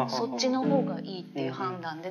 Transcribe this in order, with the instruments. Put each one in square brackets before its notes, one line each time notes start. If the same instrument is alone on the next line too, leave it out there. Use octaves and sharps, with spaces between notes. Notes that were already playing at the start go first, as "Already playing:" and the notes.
[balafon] E3 G3 B3 D4 A4